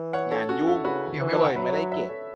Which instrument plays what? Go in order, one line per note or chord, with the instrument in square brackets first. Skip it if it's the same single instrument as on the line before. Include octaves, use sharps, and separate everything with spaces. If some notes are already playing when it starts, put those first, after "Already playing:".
Already playing: [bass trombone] E3
[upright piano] C#5 F#5
A4 C#5
C#4 F#4
E4 A4
[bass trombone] C#3 [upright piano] F#4 B4
[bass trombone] E3
[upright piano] F#5
[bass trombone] F#3 [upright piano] B4 E5
[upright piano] C#5
B4 E5
B4 E5
A4 C#5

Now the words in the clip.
งานยุ่งเดี๋ยวไม่ก็ไหวเลยไม่ได้เก็บ